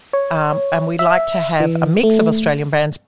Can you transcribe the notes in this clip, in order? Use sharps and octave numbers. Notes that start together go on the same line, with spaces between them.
C#5
E5
E3
A3